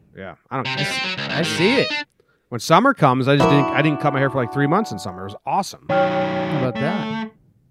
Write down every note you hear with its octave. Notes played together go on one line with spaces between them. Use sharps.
C3
G3
C4
F#3
C#2
B1
D#3
A#2
D#5
D4
F3 D4 E4 F#4 A#4
D#3 F#3 C#5 G5 F6
A3